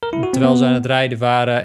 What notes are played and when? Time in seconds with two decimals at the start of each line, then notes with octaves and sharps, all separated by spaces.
0.03 A#4
0.13 E4
0.23 F#4
0.33 C4
0.44 B3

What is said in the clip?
Terwijl ze aan het rijden waren.